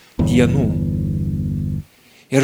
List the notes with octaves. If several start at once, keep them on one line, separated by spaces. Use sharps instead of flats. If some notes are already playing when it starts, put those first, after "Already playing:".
G1 E2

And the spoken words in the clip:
dienų. Ir